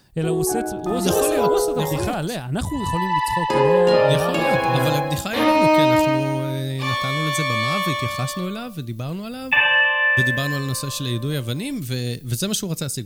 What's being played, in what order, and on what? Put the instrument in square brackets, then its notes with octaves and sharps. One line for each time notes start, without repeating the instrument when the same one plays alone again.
[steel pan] F#4 A4
D#4 F#5 G#5
F4 A5 D#6
G#4 A#4 C5 D5 D#5 G5
G#4 B4 E5 F5
C#5 G5 G#5 A#5 C6
[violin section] A5 B5
[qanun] G#4 [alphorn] C5
[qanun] A#4 G#5 [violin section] D5 D#5
[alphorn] E3 [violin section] C4 G#5 [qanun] C#5
[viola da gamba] D#4
[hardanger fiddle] D5 C#6
[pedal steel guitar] C5 D5 A5